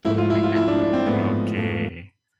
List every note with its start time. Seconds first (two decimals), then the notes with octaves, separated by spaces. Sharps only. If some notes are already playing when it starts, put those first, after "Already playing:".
0.05 G#2 F3 A3 E4
0.18 F4
0.30 E4
0.43 F4
0.55 G#2 F3 A3 E4
0.68 D4
0.81 D4
0.93 C4
1.06 G#2 F3 A3 B3
1.56 G#2 F3 A3